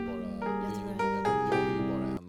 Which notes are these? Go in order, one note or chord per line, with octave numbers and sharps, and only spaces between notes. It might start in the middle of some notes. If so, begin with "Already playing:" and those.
Already playing: A#3 G4
G3
A#4
G3 G#4
G3
G3 A#4
C2 G#4
C2 G4
C2